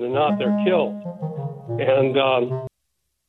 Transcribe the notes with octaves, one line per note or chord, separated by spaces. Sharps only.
A#2
G#3
G#3
F3
D#3
C#3
A#2
C3
C3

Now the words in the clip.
than not, they're killed. And um,